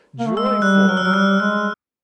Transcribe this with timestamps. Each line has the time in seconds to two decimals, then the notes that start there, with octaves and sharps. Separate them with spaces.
0.19 A#3
0.28 A3
0.37 G#3 E6
0.62 G3 F#6
0.88 F#3 F6
0.97 E6
1.03 F#3 F6
1.14 G3 F#6
1.40 G#3 F#6